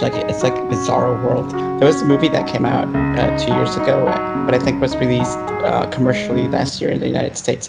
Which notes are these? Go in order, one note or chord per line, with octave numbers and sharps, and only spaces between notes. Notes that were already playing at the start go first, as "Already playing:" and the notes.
Already playing: G#4
D#4
F#4
C#4
F#3
C#3
F#4
C#4
D#4
F#3
C#3
C#2
D#4
F#3
D#4
F#3
C#3
C#2
D#4
F#3
G#4
D#4
G#3
C#3